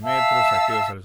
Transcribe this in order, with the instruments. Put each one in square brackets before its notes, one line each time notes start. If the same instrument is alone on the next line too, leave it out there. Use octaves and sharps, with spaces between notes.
[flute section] E5 F5 A5 E6